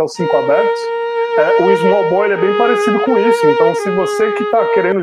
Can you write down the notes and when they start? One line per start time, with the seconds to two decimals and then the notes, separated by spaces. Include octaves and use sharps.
0.17 A#4
0.54 A#4
0.90 A#4
2.37 G#4
3.10 A#4
3.82 G#4
4.55 A#4